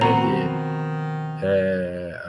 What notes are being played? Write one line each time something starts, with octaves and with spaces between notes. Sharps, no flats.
D2 B2 D#3 F3 C4 F#4 B4 A#5